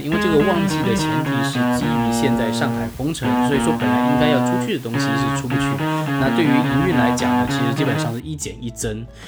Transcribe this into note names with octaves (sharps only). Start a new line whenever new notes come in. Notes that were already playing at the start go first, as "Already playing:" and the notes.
G#3
G#3
G3
D#3
G3
D#3
C#3
B2
A#2
B2
A#2
B2
C#3
C#3
D#3
C#3
A#2
B2
C#3
B2
B2
C#3
D#3
C#3
D#3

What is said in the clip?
因为这个旺季的前提是基于现在上海封城，所以说本来应该要出去的东西是出不去。那对于营运来讲呢，其实基本上是一减一增。